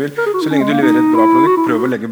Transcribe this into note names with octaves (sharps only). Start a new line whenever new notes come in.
A#4
G#4
F#4
D#4
C#4
G#3
A#3
D#4
E4
F#4
E4
D#4
F#4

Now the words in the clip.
vil. Så lenge du leverer et bra produkt, prøv å legge